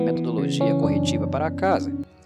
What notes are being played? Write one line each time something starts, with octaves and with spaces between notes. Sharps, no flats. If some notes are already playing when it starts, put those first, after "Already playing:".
Already playing: E3 B3
E3
C#3
E3 C#4
F#2 D4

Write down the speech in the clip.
metodologia corretiva para casa,